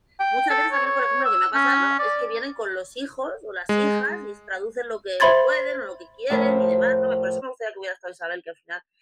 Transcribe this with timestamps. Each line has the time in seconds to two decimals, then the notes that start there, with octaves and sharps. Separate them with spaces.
0.20 G5
0.51 A4
0.72 C#5
0.86 C#5
1.25 E6
1.54 C#4
1.99 D5
3.69 G#3
5.20 C5 E5 B5 C6 G#6 A6
6.30 A2 F3 A#4 C5 B5